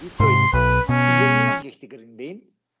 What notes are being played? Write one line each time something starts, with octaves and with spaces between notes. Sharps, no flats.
G#2 C3 C6
B1 B4
B2 C#4